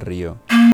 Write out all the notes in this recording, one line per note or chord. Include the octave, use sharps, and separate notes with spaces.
A#3